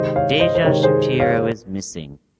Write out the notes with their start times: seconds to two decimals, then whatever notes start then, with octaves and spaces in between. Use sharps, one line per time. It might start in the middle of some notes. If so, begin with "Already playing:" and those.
Already playing: C3 D#3 G#3 C5 D#5
0.16 C#5 F5
0.40 C5 D#5
0.55 C5
0.64 C3 D#3 G#3 A#4 C#5
0.83 G#4 C5
1.20 C#5 F5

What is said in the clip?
Deja Shapiro is missing,